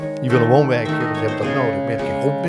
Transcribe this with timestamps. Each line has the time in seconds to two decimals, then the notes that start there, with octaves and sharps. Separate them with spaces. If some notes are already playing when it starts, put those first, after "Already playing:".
Already playing: D#3 G#3 C#5
0.30 D#3 A3
0.85 D#3 A3 E5
1.00 D#5
1.15 C#5
1.28 C5
1.42 C#3 G#3 G#4
1.99 C#3 G#3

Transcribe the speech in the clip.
Je wil een woonwijk, want je hebt dat nodig, maar je hebt geen grond Je